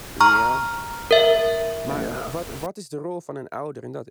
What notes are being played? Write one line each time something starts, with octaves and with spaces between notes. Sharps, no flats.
A#5 C#6 F6
A#4 E5